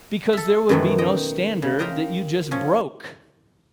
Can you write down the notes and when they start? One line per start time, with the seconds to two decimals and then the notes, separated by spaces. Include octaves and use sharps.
0.33 A4 E5
0.69 F#2 B2 D#3 E3 G#3 A3
0.98 D#5 G5
1.62 C#3
1.79 G4 A#4 C5 D#5 F5 G5
2.51 F3 C#4